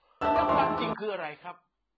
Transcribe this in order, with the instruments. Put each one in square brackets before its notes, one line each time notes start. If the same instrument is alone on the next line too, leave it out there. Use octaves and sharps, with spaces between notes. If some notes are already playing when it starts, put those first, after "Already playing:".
[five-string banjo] D4 G4 C5 E5 [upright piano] E6
[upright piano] D6
[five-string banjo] E3 A3 E4 [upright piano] C6
[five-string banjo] E3